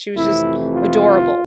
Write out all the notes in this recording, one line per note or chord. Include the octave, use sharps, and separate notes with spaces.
F2 C3 E3 A3 E4
F4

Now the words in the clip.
She was just adorable.